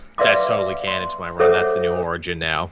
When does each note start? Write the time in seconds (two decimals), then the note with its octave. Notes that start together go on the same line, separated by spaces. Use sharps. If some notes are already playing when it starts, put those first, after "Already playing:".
0.18 B4 D5 E5 F5 C6 D6
0.87 C6
1.40 A4 C5 C#5 E5 F#5 D6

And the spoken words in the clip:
That's totally canon to my run. That's the new origin now.